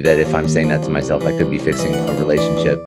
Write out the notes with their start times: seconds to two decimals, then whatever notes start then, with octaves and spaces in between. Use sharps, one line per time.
0.05 F3 A#4
0.25 D#2
0.44 D#2
0.64 F3
0.83 C2
1.02 C2
1.21 E3
1.40 C2
1.60 C2
1.72 E5
1.79 E3 D#5
1.93 F#5
1.99 D2
2.07 F5
2.18 D2
2.37 E3 D5
2.57 E2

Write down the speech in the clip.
that if I'm saying that to myself, I could be fixing a relationship